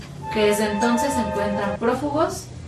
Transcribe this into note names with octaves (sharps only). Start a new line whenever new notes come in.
C5 A5
D#5
G#5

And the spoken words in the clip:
que desde entonces se encuentran prófugos,